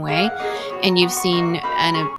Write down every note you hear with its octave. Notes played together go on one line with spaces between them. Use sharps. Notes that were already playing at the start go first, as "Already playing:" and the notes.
A#3 D#4 G#4 F5
F#5
A#3 D#4 G#4 D#5
C#5
B3 F#4 C#5
A#5
B3 F#4 C#6
C#6
A#3 D#4 F#4 C#6
A#3 D#4 F#4 B5
A#5
C#4 G#4 C#6